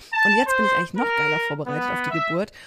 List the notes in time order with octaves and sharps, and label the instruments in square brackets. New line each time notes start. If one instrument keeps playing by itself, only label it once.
[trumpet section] A5
C5
A#4
B3
E5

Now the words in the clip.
Und jetzt bin ich eigentlich noch geiler vorbereitet auf die Geburt.